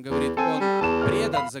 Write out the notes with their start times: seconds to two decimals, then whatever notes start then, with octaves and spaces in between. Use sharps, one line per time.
0.10 E2
0.37 C4 A4 G#5
0.60 G3
0.81 E2 A5 E7
1.02 D3 C#5 F6
1.33 F5 B5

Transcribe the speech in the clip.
говорит, Он предан за